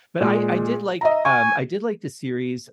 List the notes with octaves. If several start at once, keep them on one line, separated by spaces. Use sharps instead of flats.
A#2 G#3
D#5 E5 A#5
G#5 C#6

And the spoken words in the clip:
But I I did like um I did like the series.